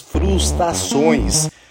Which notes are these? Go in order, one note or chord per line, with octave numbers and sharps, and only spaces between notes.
D2
F#2
A#3
A1
D#3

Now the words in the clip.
frustrações